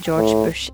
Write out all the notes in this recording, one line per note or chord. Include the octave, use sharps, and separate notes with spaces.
A2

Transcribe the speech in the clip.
George Bush